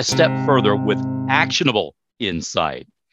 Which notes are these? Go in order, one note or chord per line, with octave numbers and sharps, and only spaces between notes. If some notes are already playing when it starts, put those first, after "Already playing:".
G#2 C3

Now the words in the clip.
a step further with actionable insight,